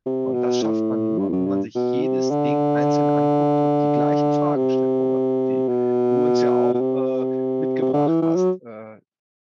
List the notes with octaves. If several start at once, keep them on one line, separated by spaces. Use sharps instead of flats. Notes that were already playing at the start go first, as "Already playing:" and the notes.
C3
B2
A2
G2
E2
F#2
G2
B2
C3
D3
C3
B2
B2
C3
C3
D3
E3
E3
F#3